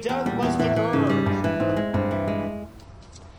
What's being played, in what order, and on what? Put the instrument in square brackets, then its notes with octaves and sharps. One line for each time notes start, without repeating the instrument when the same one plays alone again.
[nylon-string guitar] E2
[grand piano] A#2 [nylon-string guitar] G3
[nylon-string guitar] E2
[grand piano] A2 [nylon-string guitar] E3
[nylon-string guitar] E3
[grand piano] G#2 [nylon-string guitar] C#3
[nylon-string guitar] G3
[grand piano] G2 [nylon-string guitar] G#3
[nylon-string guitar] E3
[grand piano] G#2 [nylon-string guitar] C4
[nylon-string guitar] G#3
[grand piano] G2 [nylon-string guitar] C4
[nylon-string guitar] E3
G#3